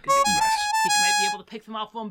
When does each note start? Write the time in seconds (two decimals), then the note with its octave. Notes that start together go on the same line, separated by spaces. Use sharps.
0.08 C#5
0.24 G#5
0.40 A5
0.57 G#5
0.72 A5
0.89 G#5